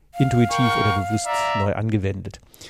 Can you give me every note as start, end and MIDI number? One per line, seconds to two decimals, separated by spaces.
0.14 1.52 77
0.50 0.98 70
0.50 0.98 79
0.50 0.98 85
1.26 1.64 74
1.26 1.64 76
1.26 1.64 82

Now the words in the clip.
intuitiv oder bewusst neu angewendet.